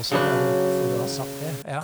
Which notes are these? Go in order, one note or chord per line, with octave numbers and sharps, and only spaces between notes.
C#3 F#3 D4 B4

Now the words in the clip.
også, bare for å ha sagt det. Ja.